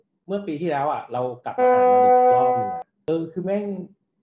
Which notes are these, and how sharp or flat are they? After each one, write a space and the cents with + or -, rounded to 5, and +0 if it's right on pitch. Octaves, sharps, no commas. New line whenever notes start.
B3 +25